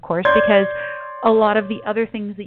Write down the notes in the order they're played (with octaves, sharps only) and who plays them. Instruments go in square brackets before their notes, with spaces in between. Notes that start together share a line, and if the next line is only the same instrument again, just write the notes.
[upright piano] C#5 D5 C6 G6 G#6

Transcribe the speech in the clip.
course, because a lot of the other things that